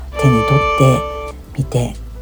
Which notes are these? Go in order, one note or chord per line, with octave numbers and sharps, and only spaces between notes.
A4 D5